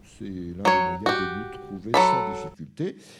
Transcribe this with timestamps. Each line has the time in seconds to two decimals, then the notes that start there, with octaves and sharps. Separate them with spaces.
0.65 F#3 C#5
1.06 F#4 G4
1.94 F#3 A4 B5